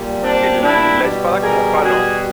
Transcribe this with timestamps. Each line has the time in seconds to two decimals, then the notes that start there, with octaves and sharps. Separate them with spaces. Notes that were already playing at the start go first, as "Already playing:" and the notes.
Already playing: A#2 G3
0.22 C4 D4
0.61 D4 E4
1.02 B2 G3
1.42 G#4 A#4
1.81 F#4 G#4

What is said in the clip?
la espada como falo,